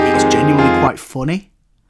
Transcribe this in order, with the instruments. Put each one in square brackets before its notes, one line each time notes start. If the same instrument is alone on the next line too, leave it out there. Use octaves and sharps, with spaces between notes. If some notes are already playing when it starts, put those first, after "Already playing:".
Already playing: [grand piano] F2 D#4 G4 G#4
D#3 G#3 C4
F2 F4 G#4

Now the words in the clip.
It's genuinely quite funny.